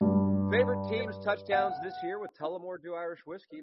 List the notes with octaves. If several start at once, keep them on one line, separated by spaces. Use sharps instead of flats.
G2
F#5